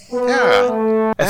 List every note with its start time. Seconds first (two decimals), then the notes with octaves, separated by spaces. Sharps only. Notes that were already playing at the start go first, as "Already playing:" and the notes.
0.12 B3
0.67 A3